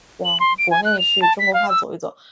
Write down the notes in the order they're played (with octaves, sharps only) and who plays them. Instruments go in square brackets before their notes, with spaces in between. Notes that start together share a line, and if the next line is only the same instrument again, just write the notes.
[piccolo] F#7
C6
D7
G#5
F#6
F7
A5
B6
F5
E6